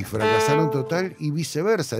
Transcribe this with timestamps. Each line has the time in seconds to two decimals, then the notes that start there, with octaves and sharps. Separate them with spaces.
0.20 A3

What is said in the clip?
y fracasaron total y viceversa.